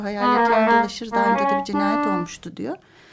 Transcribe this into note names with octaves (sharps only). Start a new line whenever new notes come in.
B3
A#3
A#3
A3
A#3
A#3
A#3
C#4
C#4
D4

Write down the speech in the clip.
Hayaletler dolaşır. Daha önce de bir cinayet olmuştu diyor.